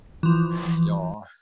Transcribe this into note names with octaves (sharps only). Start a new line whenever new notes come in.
E3 F3